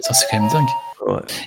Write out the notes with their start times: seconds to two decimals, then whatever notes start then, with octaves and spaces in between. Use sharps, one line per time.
0.04 E5
0.13 G5
0.22 C#5
0.31 A5
0.40 A#5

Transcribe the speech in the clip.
ça c'est quand même dingue. Ouais.